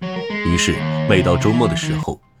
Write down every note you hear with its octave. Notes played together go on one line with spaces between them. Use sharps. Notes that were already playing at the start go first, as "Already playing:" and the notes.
F#3
A#4
G#3
D#2
C3
E3
D#3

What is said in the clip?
于是每到周末的时候，